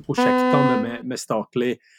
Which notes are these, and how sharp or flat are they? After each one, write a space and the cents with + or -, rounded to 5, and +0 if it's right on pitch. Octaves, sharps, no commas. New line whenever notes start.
B3 +40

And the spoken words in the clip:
prosjektene med, med statlig